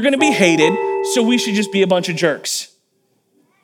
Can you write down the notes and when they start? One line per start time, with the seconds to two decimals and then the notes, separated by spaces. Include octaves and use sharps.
0.18 F#4 G#4 E5 G#5
0.60 G4 A#4 A5 A#5 B6 E7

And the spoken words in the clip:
going to be hated, so we should just be a bunch of jerks.